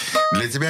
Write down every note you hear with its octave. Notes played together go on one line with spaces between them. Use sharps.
D#5